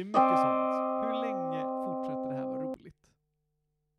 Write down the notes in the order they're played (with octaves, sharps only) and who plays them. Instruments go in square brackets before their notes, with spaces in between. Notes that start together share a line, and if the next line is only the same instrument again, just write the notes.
[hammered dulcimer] C4 D5 D#5